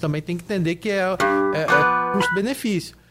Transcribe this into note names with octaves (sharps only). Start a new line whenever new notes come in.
G2 G4
F3 B3 B4 D6
B5 F#6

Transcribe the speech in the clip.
também tem que entender que é, é, é custo-benefício.